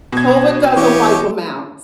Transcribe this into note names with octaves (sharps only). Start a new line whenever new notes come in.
B2 G#6
E3 C#4 G4 C#5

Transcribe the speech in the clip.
COVID doesn't wipe him out.